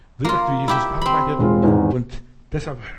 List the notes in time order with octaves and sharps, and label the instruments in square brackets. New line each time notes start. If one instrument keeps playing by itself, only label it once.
[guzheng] A#3 F4
E4 G4 E5
C4 B5
[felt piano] E1 G#3 F4
E2 G#2 D#3